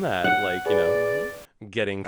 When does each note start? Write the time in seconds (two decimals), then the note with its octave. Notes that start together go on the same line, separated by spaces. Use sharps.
0.24 F#5
0.66 G#4 B4 D5